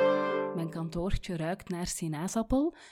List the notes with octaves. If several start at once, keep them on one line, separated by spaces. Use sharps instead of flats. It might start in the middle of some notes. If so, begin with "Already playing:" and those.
Already playing: D3 G3 D4 C5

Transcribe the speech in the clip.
Mijn kantoortje ruikt naar sinaasappel,